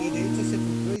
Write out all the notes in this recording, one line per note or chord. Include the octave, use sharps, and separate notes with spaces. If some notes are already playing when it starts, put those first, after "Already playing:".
Already playing: D#4
A#2
D#4